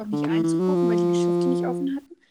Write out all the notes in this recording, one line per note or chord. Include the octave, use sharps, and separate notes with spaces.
D3
E3
E3
F#3
F3